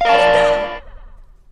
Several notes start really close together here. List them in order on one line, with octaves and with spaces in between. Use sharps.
F5 A#4 A5 D5